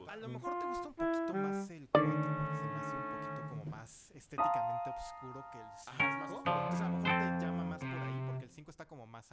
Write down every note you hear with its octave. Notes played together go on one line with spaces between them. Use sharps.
B2
F4
E4
G3
D3 D#3 A3 C#4 D5
F5 A5 A#5 C6 D#6
C#4 A#4
C#3 F3 D5
F2
C4 A4 C5
C3